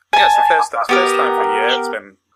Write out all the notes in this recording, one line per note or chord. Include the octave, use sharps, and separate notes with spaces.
G#5 A5
B3 G4 A#4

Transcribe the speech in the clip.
Yeah, it's the first it's the first time for a year it's been